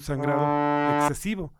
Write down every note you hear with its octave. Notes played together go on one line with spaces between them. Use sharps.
D3